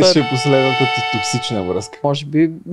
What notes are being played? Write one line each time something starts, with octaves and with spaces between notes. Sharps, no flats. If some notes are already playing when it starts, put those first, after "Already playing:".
A4 F#5